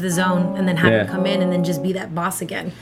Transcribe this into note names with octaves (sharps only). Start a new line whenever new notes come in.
G3 C#4 G#4
F3 F#3 A3 C#4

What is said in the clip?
the zone and then have Yeah. him come in and then just be that boss again.